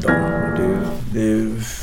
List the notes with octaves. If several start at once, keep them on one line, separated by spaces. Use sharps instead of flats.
D#1 A#1 E3 F6 G#6 A#6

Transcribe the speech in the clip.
dem. Och det är ju, det är ju